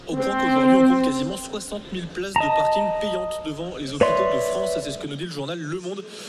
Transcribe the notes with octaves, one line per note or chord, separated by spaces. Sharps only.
C4
D#5 A5 A#5
B4 C#5 D5 E5 C6